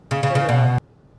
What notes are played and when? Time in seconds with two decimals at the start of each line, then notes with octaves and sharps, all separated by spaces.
0.11 C#3
0.23 C#3
0.35 C#3
0.49 B2